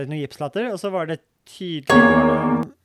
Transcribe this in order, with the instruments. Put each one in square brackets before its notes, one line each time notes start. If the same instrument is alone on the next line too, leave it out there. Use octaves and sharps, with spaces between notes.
[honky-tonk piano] E2 A#3 [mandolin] C#5